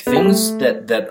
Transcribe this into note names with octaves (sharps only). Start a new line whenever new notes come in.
B3
G4
A3